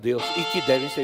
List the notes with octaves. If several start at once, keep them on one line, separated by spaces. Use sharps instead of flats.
A4 F5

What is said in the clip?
Deus e que devem ser